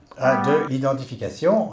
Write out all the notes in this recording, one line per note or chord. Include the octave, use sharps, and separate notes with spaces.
G3 B3